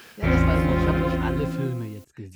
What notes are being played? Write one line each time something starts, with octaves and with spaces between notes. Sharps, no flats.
A1 E2 E3 C4 C#4 F4 C5 D5